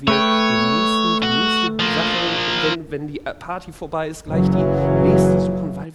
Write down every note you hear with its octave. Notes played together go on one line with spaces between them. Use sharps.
A3 B4 C#5 G5
F#4
F3 A#3
F#1 C#3 E3 F#3